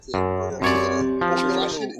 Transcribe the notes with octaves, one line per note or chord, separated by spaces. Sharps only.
F#2
F#2 C4 G4 C#5 D5
F3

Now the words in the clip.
ter programa. Peraí. Deixa Porque eu eu jogar acho no que.